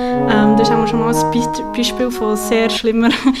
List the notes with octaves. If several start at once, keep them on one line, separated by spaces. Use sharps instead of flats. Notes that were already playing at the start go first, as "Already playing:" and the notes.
Already playing: B3
C#3
G#4
D#3
D#3
D#4
D#4
G#3
F#4
F#4
G#3
F#4